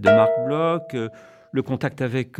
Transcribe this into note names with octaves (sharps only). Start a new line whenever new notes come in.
A#4 E5